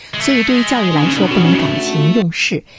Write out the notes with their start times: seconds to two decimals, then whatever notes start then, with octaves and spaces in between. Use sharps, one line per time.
0.14 G#3
0.20 A3
0.47 G#3
0.91 D4
1.02 C#3 C#4
1.16 B2 D4
1.31 C#3 F#4
1.44 C#3 C#4
1.58 A3 D4
1.76 F#4
1.95 F4